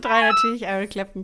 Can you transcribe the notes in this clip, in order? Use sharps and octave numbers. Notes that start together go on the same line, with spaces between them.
B5
C#6
G#5
E6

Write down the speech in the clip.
3 natürlich, Eric Clapton,